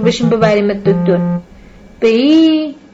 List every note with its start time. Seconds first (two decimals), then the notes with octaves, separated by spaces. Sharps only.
0.03 F3
0.23 E3
0.41 E3
0.85 E3
0.91 F3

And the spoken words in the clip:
بشیم ببریمت دکتر. ای